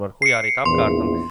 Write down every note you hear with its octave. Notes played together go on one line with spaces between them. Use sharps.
C7 C#7
A#1 E2 C6